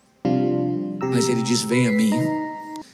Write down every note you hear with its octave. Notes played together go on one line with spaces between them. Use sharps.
C3 F3 G3 D4 F4
C3 G4 A#5 E6
B4 B6 C7
D#4 A#5